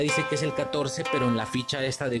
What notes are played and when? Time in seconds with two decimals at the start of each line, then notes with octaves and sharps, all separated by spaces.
0.08 C4
1.05 C4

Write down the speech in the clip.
dice que es el 14, pero en la ficha esta de